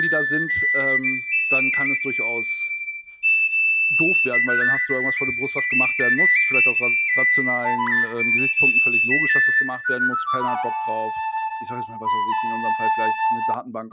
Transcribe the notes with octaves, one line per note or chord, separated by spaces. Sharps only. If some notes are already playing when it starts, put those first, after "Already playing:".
Already playing: A6
B6
D7
E7
D7
B6
D7
D7
E7
E7
B6
F#6
A6
B6
B6
D7
D7
B6
E7
D7
A6
B6
D7
E7
E7
D7
B6
A5
B5
B6
A6
D7
E7
E7
E7
E7
B6
A6
F#6
F#6
E6
D6
B5
A5
F#5
A5
B5
B5
A5